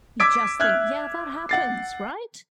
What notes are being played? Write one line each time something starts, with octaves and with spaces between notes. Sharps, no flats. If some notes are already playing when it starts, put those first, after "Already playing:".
D6 E6 G#6 B6 D7
E5 F6 F#6 G#6
F#5 A6 C7